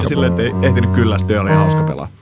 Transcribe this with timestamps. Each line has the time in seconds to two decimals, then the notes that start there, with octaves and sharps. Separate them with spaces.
0.14 F2
0.48 F#2
1.47 D#3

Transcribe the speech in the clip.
Ja silleen, että ei ehtinyt kyllästyä ja oli hauska pelaa.